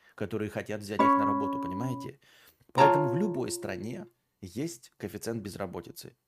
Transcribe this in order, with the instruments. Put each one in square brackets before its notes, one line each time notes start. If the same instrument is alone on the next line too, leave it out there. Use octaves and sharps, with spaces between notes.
[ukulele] C#4 C#5 [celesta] B5
[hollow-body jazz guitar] F4 C#5 G5 A5 A#5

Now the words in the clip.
которые хотят взять их на работу, понимаете? Поэтому в любой стране есть коэффициент безработицы.